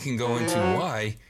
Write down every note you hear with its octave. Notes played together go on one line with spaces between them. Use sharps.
A#2
E3
F3
F#3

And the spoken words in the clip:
can go into why